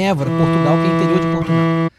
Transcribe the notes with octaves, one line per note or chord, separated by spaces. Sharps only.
E3
E3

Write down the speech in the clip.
Évora, Portugal, que é interior de Portugal.